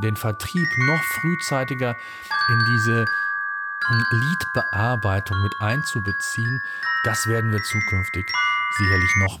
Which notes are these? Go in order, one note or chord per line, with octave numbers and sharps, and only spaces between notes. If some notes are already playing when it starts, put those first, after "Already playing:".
Already playing: A5 D6 F#6
A#6
B6
C7
C#6 F#6 C#7
A5 D6 G6 G#6
G6
G6
G#6
C6 F6 G#6
G6
G#6
G#6
C#6 F6
G#6
G#6
G#6
A6
B5 E6 G6 A#6
B6
C7
B6
B6
B5 D6 F#6 C7
A6
A#6
B6
C7
C#7